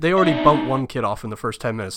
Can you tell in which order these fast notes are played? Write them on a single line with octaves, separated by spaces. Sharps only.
E5 D#4 D4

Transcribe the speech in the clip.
They, already bumped one kid off in the first ten minutes.